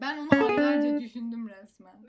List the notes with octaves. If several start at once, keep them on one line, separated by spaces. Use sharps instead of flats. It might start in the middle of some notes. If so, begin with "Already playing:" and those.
C#4
A4
G#4
D4